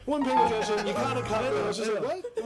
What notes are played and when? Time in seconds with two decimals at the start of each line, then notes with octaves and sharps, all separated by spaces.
0.21 A#5
0.30 A5
0.36 F3 G#5
0.66 G#3
0.96 A#2
1.26 A#1
1.55 F3